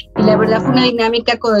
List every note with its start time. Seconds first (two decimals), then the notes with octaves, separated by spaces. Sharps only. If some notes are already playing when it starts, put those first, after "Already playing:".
0.16 F#1 F#2 D#3 F#3 C4
0.65 A1 D3 F#3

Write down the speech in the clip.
y la verdad fue una dinámica